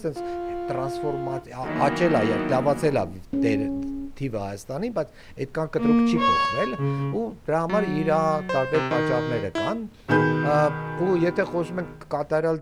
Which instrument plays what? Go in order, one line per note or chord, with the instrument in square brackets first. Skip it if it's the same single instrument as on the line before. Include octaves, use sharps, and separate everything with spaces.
[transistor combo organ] F4
[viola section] D#3 E3 F#3 A#3 B3
[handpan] C#4
[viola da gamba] A#3
C#5
C#3
[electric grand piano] F#3
C5
C3
D#3
E4
[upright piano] B2 D#3 G#4 B4 G6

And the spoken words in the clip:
sense տրանսֆորմացիա աճել է, լավացել է թիվը Հայաստանի, բայց այդքան կտրուկ չի փոխվել ու դրա համար իր տարբեր պատճառները կան ու եթե խոսում ենք կատարյալ